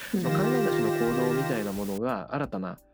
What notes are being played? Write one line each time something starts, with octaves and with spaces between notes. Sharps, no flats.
D#3 F4 G4 A#6 E7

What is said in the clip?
その考えなしの行動みたいなものが新たな